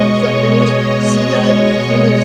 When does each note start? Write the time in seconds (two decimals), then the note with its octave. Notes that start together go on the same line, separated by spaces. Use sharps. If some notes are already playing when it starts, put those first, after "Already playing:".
Already playing: B2 G#3 D#5 C#6
0.12 C#5
1.59 D#5